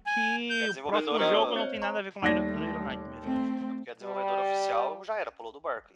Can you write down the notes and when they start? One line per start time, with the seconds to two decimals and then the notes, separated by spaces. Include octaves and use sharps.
0.06 G#5
0.50 G6
0.93 D#4 A#4 D7
1.18 B3 D4 F#4 C5 A#5 C#6
1.56 C4 C5 C#5 D#5
1.82 A#5 C#6
2.22 D#2 G3 A3 D5 A#6
3.24 A3 C4
4.02 G3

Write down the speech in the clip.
que desenvolvedora... o próximo jogo não tem nada a ver com Little Nightmares mais. É porque a desenvolvedora oficial já era, pulou do barco.